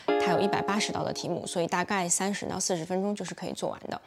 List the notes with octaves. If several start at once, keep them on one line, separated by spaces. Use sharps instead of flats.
D4 F4 G#4